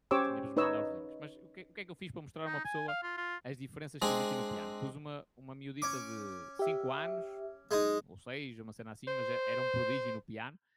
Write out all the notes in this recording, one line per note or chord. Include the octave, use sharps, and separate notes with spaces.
C#4 G4 C5 C#5 D6 E6
D#4 B4 C#5 D#5 E6
D#4
G#5
F5
F4
F4
G#3 C4 D4 G#4
C#4 D6
G4 E5
G#3 D#4
C5